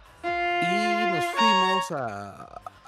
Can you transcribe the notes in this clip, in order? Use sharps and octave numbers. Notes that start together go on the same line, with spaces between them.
F4
C#5 A#5